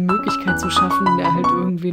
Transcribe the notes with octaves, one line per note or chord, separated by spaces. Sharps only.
E6
C#4
E6
E2 F#6
E6
C#4 D#6
C#6
C#3 B5
B5
B3
C#6